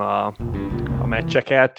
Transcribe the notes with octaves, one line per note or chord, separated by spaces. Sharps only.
F1 A#2
G2
C#2 A#2
G1 D#2 C3 A#3
G#1
E3